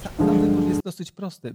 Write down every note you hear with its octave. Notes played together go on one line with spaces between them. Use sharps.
G2 D3 F3 G#3